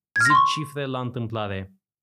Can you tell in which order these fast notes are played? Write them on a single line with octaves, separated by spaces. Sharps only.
G#6 F6 A#6 C6 C#6